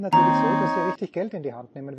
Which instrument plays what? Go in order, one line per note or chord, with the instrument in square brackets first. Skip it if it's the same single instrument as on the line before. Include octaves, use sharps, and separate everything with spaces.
[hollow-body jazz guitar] D#2 [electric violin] C4 [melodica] D#4 C#5 [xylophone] A#5